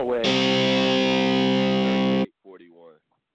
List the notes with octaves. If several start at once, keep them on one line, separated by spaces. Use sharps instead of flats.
G3 C4